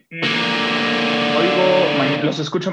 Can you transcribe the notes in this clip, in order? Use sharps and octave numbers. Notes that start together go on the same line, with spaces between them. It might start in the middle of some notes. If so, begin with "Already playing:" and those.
D3 A#3